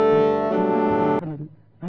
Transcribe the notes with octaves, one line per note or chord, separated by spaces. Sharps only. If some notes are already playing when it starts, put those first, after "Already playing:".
Already playing: G2 D3 A3
B2 F#3 A3 D4 G4